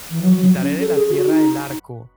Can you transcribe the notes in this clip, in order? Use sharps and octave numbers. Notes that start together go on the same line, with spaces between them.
E3
F#3
F#3
C#4
A4
G#4
F#4
D#4